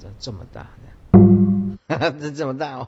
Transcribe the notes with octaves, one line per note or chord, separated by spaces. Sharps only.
G#2 F#3 G3 F4